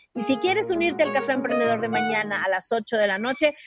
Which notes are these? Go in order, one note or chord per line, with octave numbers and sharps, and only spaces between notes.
A#3 G#4
A#3
A#2
A#4
G#3
F#4
G#3 C#5
A#4
C#4
A#3 D#5
A#2
A#2
D#3 F#5
G#4
G#3